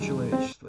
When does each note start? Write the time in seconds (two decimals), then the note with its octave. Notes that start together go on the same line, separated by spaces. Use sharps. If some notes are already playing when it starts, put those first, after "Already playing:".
Already playing: F#2 D#3 G3 G#3
0.32 C4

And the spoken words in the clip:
человечества